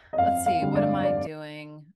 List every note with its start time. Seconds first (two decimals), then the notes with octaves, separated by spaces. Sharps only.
0.13 D#5
0.18 F2 F5
0.46 F5
0.61 D3 G3
0.75 D5
1.03 D5